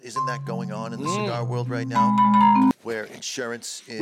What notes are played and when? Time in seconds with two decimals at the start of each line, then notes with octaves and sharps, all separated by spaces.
0.16 C#3 C6
0.47 F#3
0.77 A#3
1.06 B2 C6
1.36 B2
1.66 C4
1.95 G#3 B5
2.18 B5
2.25 G#3
2.34 B5
2.41 A#5
2.55 C4